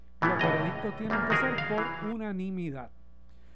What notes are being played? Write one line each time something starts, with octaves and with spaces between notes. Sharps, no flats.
A2 E3 G3 A3 B3
C#2 A2 D#5 A#5
E2 G3 A3 A#3
D#3 D#4 F#4 G#4 A#4
F5
E3